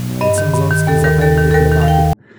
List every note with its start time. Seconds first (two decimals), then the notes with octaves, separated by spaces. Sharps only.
0.21 G2 D#5
0.38 D#3
0.54 G2
0.71 D#3
0.87 D#2 A4
1.04 D#3 A#4
1.21 D#2 A4
1.37 D#3
1.51 A4
1.54 D#2 A#4
1.72 D#3
1.82 F5
1.88 D#2 G5